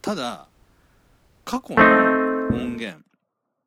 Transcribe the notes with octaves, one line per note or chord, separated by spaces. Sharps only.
A3 C4 D#4